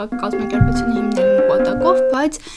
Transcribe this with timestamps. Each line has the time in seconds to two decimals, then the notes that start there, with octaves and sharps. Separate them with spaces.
0.12 B3
0.33 G4
0.54 B3
0.75 B3
0.96 G4
1.17 C5
1.38 D4
1.59 B3
1.81 C5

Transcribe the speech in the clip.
կազմակերպությունը կազմակերպությունը հիմնելու նպատակով, բայց